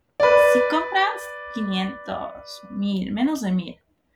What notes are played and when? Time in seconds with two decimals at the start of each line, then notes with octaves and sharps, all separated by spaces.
0.20 B4 D5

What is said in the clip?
si compras 500, 1000, menos de 1000,